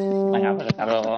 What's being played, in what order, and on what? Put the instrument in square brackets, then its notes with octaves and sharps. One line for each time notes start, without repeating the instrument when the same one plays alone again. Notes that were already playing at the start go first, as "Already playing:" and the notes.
Already playing: [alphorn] G3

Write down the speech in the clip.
Venga, pues hasta luego.